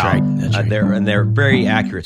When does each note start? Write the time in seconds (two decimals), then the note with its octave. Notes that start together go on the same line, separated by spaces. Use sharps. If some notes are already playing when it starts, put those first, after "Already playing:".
0.12 D3 G3 B3
0.48 A2
0.82 G3 B3 D4
1.17 A2
1.51 G3 B3 D4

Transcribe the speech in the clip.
out. right. That's Uh, right. they're and they're very accurate.